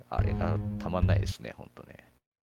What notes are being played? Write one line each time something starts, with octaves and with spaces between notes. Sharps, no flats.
G#2
G2